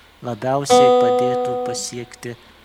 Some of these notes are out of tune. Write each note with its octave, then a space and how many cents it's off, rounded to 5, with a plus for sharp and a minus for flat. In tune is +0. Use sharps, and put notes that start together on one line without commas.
B3 +10